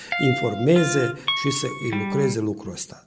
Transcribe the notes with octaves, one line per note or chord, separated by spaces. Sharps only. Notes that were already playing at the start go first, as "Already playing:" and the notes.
F5
F4
C#6
G3